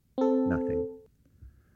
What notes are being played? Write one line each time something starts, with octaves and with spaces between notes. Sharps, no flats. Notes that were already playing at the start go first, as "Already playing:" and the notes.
C4 A4